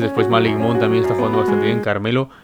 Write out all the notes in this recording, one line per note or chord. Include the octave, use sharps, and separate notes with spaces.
C#4
F#4
F#3
F#2
C#4
F#4
F#3
F#2
B3
F#4
G#3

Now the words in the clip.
Después Malik Monk también está jugando bastante bien. Carmelo